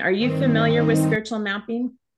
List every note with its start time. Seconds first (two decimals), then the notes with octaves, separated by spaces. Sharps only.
0.17 G2 D#3 C4
0.53 D#4